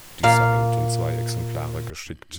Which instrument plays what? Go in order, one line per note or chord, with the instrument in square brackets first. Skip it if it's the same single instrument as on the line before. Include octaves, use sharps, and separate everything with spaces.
[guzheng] A#2 A#3 F5